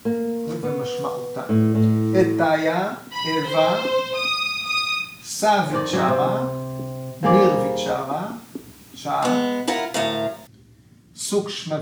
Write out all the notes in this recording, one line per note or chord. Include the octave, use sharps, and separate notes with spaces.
A#3
B3
A2
A2
B5
C5
D#6
D#6
F2 D#3 D5
F#3 D#5
C3
D#2 G3 A#3 G#4 C5 D5
G#3 B3
E4 F4 A#4 F#5
D2 A2 A#4 F5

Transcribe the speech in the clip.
ובמשמעותן. את תאיה, אבה, סוויצ'רה, נירוויצ'רה, שעה, סוקשמה